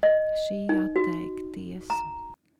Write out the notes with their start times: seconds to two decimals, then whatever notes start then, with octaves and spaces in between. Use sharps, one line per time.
0.03 D#5
0.69 D#4
0.96 F#4
1.90 A#5